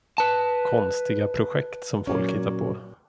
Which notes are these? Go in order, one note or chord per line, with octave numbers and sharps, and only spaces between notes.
B4 A5
A#2 F#3 C#4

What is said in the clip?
konstiga projekt som folk hittar på.